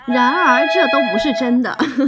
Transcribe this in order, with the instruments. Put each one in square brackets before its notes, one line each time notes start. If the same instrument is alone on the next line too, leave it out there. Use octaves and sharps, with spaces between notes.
[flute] E5 [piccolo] G#5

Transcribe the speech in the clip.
然而，这都不是真的。